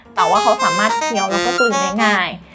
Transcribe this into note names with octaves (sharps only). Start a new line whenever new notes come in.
A4
G#4
C5
A#4
D#4
G5
F3
F6
C#4
G#4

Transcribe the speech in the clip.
แต่ว่าเขาสามารถเคี้ยวแล้วก็กลืนได้ง่าย